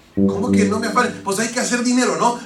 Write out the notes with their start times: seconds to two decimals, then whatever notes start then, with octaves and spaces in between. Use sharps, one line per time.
0.17 G2
0.48 G2